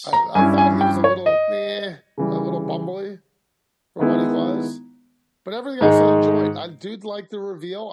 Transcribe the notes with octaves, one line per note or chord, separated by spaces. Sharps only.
A#5
G2 G3 C#4 E4 G#5
G#5
G5
C#5
D#5
C#3 E3 G3
D#3 G#3 B3 E4
G#2 D#3 G#3 D#4